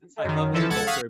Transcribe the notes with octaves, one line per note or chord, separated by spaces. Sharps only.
F#2 D#3
E3 F3 E4 A4
C#2 A4 F#5 G#6 A6
F5 F#5 C#6 D#6 G#6 B6